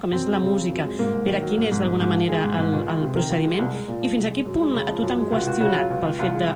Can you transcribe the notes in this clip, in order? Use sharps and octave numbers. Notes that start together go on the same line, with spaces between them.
F#2 C4
G#3
C#3
F3
F#2
G#3
G#2 A#3
G#2
D#3
F#3
G#2
G#2
G#2
G#2
F3
G#3 G#4
G#2
G#2
C#2
G#3
C3
D#3 A#4
C#2
G#3
C2
G#3
A#2
F3
C2
G#3
F#2
G#3
C#3
F3
F#2
G#3
C#2 F#4
C#2 F#4
C#3 F#4
F#3 F4
C#2
C#2
C2 F4
G#3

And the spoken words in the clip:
com és la música, Pere, quin és d'alguna manera el, el procediment i fins a quin punt a tu t'han qüestionat pel fet de